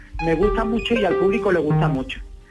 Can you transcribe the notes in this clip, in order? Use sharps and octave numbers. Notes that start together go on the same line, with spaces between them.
G#5
G4
D#7
C5
G4
D#3